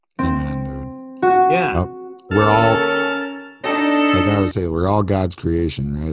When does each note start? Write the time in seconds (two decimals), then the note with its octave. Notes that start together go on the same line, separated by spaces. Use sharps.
0.19 C4
1.22 F#4
2.31 D#2 C#4 A4 A#4 A5 F6
3.63 D4 D#4 A4